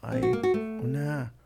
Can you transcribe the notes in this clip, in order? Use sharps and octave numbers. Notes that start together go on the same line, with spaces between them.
C4
F#4
A#3
F#4
A3